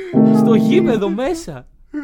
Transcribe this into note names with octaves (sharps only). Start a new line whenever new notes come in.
C3 D#3 A3 D#4